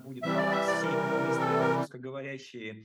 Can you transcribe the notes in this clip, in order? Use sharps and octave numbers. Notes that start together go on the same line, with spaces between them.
C3 E3 G3 E5
D5
E5
D5
A#4
A4
A#4